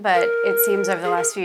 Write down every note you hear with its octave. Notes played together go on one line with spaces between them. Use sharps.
A#4
G#4
A#4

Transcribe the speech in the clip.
but it seems over the last few